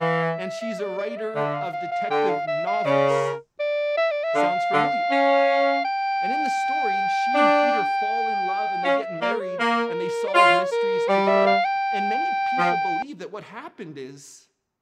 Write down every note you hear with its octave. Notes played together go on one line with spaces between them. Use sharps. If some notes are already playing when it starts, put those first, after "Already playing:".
Already playing: E3 F5
E5
E5
D5
D5
D5
E5
D3 E5
F5
F5
F5
D3 G5
F5
E5
F5
C#3 D5
A#4
D5
E5
D5
E5
D3 F5
D3
C#4
G5
D4
C#4 F5
E5
A#3 D5
A#4
C#5
A#3 A#4
D5
F4 C#5
A#4
G3 D5
E5
F5
G5
F3